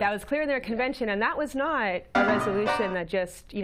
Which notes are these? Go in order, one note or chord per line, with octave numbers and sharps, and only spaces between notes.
B3 G4 D5 F5 F#5
A2 C3 B3
D#5
C5 D5 F#5 A#5 D6